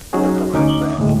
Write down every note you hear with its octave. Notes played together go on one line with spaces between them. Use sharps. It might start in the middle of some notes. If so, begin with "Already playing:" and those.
F#3 C#4 D#4 F#4 G#4
D2 C#4 D#4 D6
D2 A2 G#3